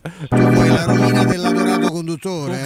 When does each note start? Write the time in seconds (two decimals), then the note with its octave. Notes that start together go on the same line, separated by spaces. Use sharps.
0.32 B2 G#3 B3 D4 G4
0.87 B2 G#3 B3 D4 G4
1.43 A#3 D4 G4